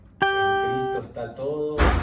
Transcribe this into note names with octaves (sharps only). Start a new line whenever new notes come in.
G4 G5